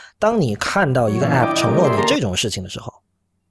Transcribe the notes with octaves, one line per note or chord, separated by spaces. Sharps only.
F#3 C#5
A#2 E3 C#4 D4 E5 F5
E4 D5 D#5 G5 D6
F3 G#3 A#3 C#4 G4 A#4
G4 G#4 A#4 D5 E5 C6
D3 A#3 A#4 A5 A#5 C6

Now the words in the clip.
当你看到一个 app 承诺你这种事情的时候，